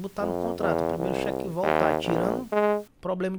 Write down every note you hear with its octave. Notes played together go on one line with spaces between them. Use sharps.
F2
E2
C2
D#2
A#1
G#3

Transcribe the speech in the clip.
botar no contrato. O primeiro cheque voltar, tirando problema